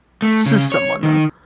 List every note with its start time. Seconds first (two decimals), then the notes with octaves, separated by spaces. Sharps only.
0.22 A3
0.46 C#3
0.72 C#5
1.03 D#3